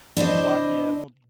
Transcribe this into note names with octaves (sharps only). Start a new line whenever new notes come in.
D4 E4 C5 D#5